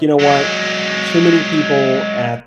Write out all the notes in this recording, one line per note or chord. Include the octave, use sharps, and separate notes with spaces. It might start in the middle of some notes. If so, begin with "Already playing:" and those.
F#3 G#3